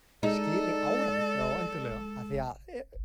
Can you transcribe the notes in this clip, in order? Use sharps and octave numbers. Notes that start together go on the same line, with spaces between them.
G#3 D#4 A4 D5